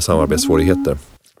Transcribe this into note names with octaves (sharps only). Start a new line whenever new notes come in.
G#3
C#4
G#3
B3
C#4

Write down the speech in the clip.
samarbetssvårigheter.